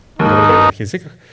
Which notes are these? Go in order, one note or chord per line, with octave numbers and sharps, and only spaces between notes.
D#2 D#4
B3